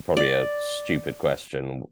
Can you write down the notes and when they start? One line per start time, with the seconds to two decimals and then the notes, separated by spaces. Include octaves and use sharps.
0.17 D5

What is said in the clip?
probably a stupid question,